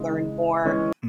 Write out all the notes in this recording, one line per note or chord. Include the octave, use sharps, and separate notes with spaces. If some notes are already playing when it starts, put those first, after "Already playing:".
Already playing: C#3 E3 G#3 D#4
E3 G#3 C#4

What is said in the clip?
learn more, mm-hmm.